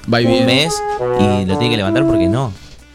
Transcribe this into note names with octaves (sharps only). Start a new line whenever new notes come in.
C4
G#4
B2
D3
E4